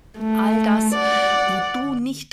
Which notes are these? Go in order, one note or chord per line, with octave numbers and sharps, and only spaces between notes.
A3
D5 F#5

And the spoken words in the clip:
All das, wo du nicht